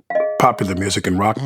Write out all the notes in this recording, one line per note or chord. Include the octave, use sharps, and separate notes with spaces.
G#4 D#5 F5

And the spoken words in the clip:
popular music and rock mm.